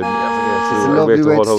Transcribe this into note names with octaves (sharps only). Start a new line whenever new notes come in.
A#3 G#5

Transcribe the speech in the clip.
I'd never get to It's do a it. I lovely wake the way whole to house.